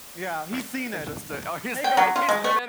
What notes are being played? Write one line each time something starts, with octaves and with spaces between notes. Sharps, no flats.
G5
F#3
F4
G#3
A3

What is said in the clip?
yeah, he's seen it. interesting. Oh, he's, Hey, he's been in